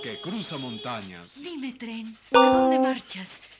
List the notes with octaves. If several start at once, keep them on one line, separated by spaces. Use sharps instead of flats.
C4 B4 A#5 D6